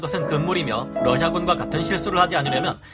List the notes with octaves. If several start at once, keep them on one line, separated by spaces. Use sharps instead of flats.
B4
C#5
E3 G#3 C#4 E4 D5
E3 G#3 C#4 E4 E5
C#3 E3 A3
C#3 E3 A3 F#5